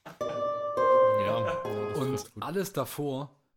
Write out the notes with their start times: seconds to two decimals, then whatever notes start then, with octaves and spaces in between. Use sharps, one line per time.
0.21 D5
0.77 C5
1.65 G#4